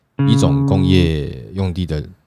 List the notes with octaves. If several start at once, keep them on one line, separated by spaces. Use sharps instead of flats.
C#3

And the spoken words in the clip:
一种工业用地的